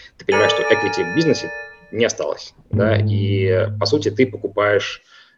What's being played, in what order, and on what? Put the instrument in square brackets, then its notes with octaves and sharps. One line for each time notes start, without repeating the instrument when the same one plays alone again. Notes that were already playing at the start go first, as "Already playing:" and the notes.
[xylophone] A4 A#5 C#7 [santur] A#4 D5 G#5 [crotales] A6 D#7
[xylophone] D6 D7
[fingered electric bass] G#2 A3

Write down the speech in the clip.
ты понимаешь, что equity в бизнесе не осталось, да, и по сути ты покупаешь э,